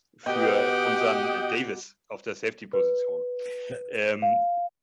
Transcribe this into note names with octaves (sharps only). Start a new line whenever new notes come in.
B2 G4 D#5 F#5 G5 D6
B4
F5